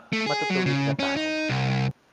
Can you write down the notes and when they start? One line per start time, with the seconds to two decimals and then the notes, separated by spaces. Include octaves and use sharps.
0.13 A3
0.26 G#4
0.50 F#3
0.66 C#3
0.99 C#4
1.16 D#4
1.50 C2